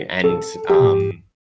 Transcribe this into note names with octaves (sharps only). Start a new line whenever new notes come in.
A4
G4